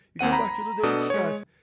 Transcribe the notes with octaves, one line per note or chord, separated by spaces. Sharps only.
D#2 C4 F#5 D#7
A#5 B5
B2 D4 A4 D#6
G#3 C#5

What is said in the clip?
e que o partido dele ficasse.